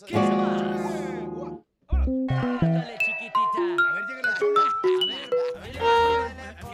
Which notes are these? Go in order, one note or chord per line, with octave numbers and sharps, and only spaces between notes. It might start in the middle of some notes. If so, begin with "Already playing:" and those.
D#2 F3 G#3 F#4 D5
C2
C4
C3
B3
E3
E7
C6
F4
F6
F#6
G#4
E6
F#4
F#7
B4
A#4